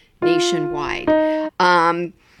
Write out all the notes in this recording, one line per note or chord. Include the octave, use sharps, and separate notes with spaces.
F4
D#4